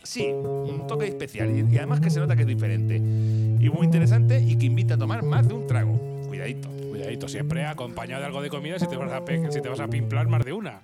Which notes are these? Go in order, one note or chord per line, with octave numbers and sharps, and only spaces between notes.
C#3
C#3
C#3
C#3
D3
C#3
A2
A#2
C#3
D3
E3
D3
A#2
A2
A#2
C#3
F3
E3
E3
A#2
A2
D3
A#2
C#3
A2
C#3
D3
E3
D3
E3
F3
F3
F3
E3
D3
C#3
A2
A#2
A2
A#2
A#2